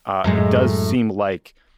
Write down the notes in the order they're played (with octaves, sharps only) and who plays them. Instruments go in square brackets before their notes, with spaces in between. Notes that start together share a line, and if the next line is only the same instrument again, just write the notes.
[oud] F#2 A2 G#3